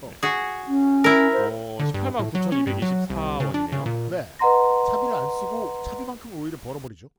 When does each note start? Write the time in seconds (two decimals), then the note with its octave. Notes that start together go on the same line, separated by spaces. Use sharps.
0.23 F#4 G#4
0.68 C#4
1.04 E4 A#4
1.33 C5
1.79 D3
1.94 G2
2.19 A2
2.35 F#3
2.52 C#4
2.67 G2
2.82 F#3
3.10 C2
3.40 C#3
3.54 D4
3.72 C#3
3.86 A#2
4.39 B4 D#5 F#5 A#5 C6 A#6